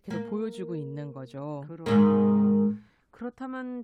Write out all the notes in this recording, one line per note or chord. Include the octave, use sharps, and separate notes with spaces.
A#3
G#2 D#3 A#3